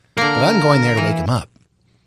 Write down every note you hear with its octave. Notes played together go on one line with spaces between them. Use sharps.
D3 A#3 A#4
E3 E4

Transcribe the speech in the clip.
but I'm going there to wake him up.